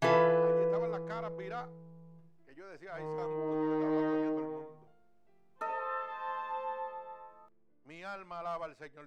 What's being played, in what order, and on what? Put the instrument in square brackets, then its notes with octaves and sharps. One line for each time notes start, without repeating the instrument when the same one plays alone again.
[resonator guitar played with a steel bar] E3 F4 A4 B4
[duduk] D#3
[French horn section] D#4
[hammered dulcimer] A4 D#5 [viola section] C5 A5